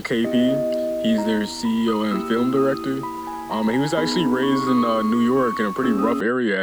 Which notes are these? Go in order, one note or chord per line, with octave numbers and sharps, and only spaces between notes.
B3 E4 G4 D#5
D#5
A#5
B5
D#6
A#3 E4 G4 E6
D#6
B5
G#5
A#5
G#5
B3 D#4 G#4 B5
A#5
B5
C#6
C#6
D#6
C#6
C#6
A#3 C#4 G#4 E6
D#6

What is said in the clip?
KP, he's their CEO and film director. Um, he was actually raised in uh, New York in a pretty rough area,